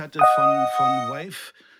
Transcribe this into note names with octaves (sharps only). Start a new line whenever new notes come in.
D#5 F#5 D#6